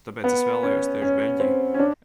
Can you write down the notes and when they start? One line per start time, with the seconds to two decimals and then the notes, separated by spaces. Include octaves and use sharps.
0.24 B3
0.63 C#4
1.02 C#4
1.40 C4
1.74 C#4
1.79 D4